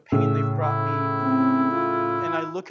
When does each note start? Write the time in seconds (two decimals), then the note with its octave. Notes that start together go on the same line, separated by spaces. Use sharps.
0.12 A2 C#3 E5
0.60 E4
1.20 C4
1.74 F4